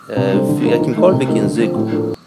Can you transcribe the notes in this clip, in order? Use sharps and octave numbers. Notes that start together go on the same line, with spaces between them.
C3
G3 D4 A4 C5
D3
F3 A#3 D#4
D#3
A3 D#4 A#4
C3
F3 A3 D#4 A#4
D3
F3 C4
A2
F3 A#3 D4 A4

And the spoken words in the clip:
w jakimkolwiek języku,